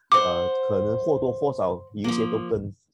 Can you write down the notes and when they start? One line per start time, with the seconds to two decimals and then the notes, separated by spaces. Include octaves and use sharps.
0.12 C5 F#5 D6
2.04 F3 A#3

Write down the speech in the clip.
呃，可能或多或少有一些都跟